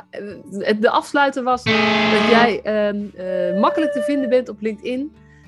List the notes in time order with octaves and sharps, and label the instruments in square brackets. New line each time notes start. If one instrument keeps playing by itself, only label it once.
[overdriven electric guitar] A3 G#4
[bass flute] D5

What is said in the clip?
de afsluiter was dat jij ehm, makkelijk te vinden bent op LinkedIn